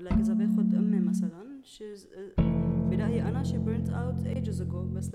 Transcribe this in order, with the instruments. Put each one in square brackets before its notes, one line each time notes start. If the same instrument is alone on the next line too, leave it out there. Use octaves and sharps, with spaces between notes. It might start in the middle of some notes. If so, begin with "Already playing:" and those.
[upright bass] F#3 A3
[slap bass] F1 E3 A3